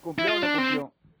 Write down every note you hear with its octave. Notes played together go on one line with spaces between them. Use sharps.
E4
F4
D4
C4